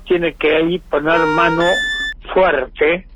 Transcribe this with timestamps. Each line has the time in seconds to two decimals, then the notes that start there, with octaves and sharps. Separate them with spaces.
1.11 A#4
1.62 A6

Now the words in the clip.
tiene que ahí poner mano fuerte,